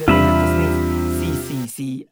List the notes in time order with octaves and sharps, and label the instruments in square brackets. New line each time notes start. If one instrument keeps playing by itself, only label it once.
[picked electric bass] E2 [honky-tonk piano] C3 [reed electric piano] G3 D4 [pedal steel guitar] F4 E5 B5